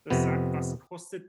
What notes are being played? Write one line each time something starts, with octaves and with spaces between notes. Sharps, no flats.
F2 C3 B3